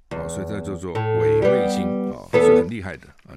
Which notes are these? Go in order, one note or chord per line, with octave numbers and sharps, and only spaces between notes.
E2
A2
G3 B3
E2 B3 A4